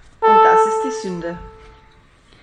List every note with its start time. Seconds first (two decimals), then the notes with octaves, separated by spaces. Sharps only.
0.23 A4